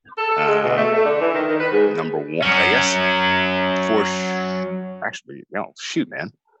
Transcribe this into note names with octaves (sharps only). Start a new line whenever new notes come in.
A4
A4
G#3
B2
A3
A3
D3
E3
D#3
D#3
B4
G#2
F#3 C#4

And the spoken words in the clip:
uh, number one, I guess, for sh- actually, you know, shoot, man,